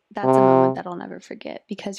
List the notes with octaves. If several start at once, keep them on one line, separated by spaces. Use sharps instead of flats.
C3